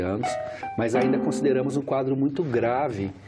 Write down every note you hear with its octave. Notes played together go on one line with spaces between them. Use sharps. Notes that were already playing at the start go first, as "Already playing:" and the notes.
D#5 E5 F#5
G5
A3 B3 C4 G4 F#5 G5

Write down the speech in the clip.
anos, mas ainda consideramos um quadro muito grave,